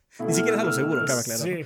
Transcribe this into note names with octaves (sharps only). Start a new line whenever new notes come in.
B2 A3 E4
F6
E6
F6
E6
F6